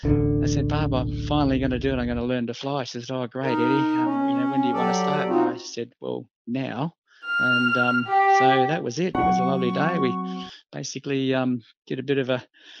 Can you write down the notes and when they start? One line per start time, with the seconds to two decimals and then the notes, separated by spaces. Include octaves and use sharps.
0.03 D1 A1 D3
3.44 D#4 A#4
4.05 C#4
4.73 F#3 G4 A4 D5
5.29 C4 D#4 F4 F#4
7.25 F6
8.06 G4
9.15 F#3 C4 F#5 C#6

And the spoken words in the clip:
I said, Barb, I'm finally going to do it. I'm going to learn to fly. She said, Oh, great, Eddie. Um, you know, when do you want to start? And I said, Well, now. And um, so that was it. It was a lovely day. We basically um, did a bit of a,